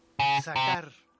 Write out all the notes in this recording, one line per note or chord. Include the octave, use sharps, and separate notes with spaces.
C#3
C3